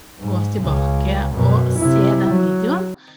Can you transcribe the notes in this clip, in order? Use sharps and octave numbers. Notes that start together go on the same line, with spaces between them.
G#2
C#2 C#3
F#2 B2
C3 E4
F#3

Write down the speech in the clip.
gå tilbake og se den videoen.